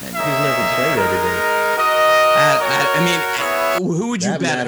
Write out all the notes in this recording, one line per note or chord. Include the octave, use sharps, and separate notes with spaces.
A#3 D#4 G#4 C#5 E5
G#3 D#4 A#4
F#4 A#4 D#5
F#4 A#4 C#5
B3 E4 G#4 C#5 E5